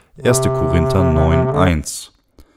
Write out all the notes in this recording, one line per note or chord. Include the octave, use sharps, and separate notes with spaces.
C3
D3